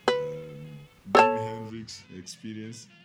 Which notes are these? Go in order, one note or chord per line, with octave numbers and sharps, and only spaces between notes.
B4
A4 C#5 A5